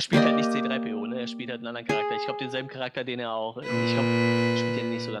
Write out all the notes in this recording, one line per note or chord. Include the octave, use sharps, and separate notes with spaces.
A#3 G4 D5 D#5
G#4
A#2 B4